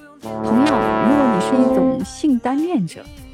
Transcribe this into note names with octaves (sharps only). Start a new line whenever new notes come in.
D2 A2
C4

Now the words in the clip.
同样，如果你是一种性单恋者，